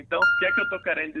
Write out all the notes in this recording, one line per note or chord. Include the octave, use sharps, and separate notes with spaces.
F6